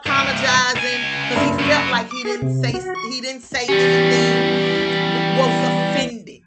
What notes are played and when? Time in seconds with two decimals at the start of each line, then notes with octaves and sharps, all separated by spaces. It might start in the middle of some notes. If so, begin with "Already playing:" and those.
0.06 G2 C3
0.76 C#2 G#5
1.35 F#1 G2
1.59 F#2 F#3
2.11 D6
2.25 G#4
2.42 C3
2.74 F#4
2.95 C#6
3.68 E3 G3 B3 C#4 G4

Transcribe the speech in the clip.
apologizing because he felt like he didn't say he didn't say anything w- was offended."